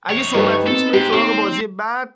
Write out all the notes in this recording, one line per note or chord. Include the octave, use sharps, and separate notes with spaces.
F2 C#5
D2 G2 D#4 G4 B4
B3 C4 D#4 A4
G#2 G4
D#2 C4 D6 C7